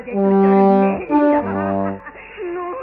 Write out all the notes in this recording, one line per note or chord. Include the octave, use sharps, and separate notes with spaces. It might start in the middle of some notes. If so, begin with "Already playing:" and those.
G3
D4
G2